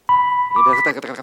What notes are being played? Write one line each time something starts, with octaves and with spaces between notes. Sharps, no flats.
B5
D6
B6